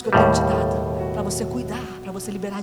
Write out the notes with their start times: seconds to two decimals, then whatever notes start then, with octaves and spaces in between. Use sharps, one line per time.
0.13 D#2 A2 G3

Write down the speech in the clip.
que eu tenho te dado. Para você cuidar, para você liberar